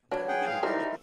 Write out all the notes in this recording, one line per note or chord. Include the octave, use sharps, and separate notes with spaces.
F#3 D4 B4 C#5
G#4 F#5 G5
F5
D#4 E4 A#4 C5 D5 E5